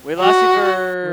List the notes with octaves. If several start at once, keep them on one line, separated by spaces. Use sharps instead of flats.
F#4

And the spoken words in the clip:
We lost you for.